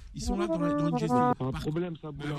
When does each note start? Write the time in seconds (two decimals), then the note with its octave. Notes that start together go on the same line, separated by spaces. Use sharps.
0.19 A3
0.25 B3
0.37 F4
0.47 E4
0.58 D4
0.91 B3
1.00 A3
1.08 B3